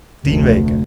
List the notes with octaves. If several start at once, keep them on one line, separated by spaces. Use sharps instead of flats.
F1 D2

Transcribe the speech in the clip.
Tien weken.